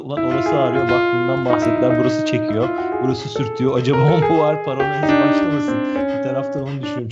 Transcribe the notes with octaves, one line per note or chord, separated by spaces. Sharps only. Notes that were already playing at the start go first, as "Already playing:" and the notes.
E4
F4
G#4
F4
F4
D#4
E4
E4
D#4
E4
F4
F#4
G#4
A4
A#4
A4
G#4
G4
D#4
D4
C4
C#4
D4